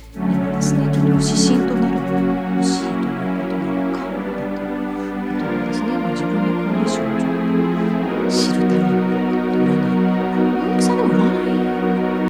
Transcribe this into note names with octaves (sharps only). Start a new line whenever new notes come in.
D3 F#3 A3 C#4
F#3 A#3 C#4 F#4
F#3 A#3 C#4 E4
G3 B3 D4
F3 A#3 D4 F4 A#4
F3 A3 C4 E4 G#4
F#3 B3 D#4 F#4 A#4